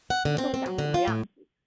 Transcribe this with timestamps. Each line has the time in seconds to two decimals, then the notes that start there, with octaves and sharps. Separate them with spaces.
0.10 F#5
0.25 D3
0.38 C4
0.54 C4
0.66 F#3
0.78 D3
0.94 F4
1.08 A2